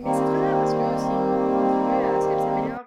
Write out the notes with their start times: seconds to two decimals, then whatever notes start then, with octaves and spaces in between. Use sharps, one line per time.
0.03 D#3 G3 A#3 C4